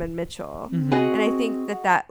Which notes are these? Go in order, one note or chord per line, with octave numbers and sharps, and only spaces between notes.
C4
F#4 G#4 D#5
F#5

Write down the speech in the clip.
and Mitchell, Mhm. and I think that that